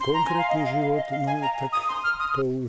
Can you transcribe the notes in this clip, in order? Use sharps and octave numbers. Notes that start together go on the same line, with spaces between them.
C6
A#5
G#5
F5
D#5
F5
F5
D#5
F5
G#5
A#5
D#6
C6
F6
D#6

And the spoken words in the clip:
konkrétny život, no tak to